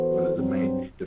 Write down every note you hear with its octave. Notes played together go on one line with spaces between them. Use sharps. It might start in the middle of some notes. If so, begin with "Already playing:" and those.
Already playing: E3 B3 F#4 A4 C5
G2 F#3 C4